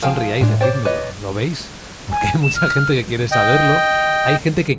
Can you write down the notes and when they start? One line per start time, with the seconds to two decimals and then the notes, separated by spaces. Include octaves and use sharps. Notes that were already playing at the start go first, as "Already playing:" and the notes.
0.03 F3 G#4 F5 G5
0.41 A2 G#3 D4
0.61 C5 C#5 G5 D6 A6
0.85 B4 C#5 D#5
2.12 G#5
2.43 E7
2.56 F6
3.32 D#5 G5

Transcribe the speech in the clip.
sonríais, decídmelo. ¿Lo veis? Porque hay mucha gente que quiere saberlo. Hay gente que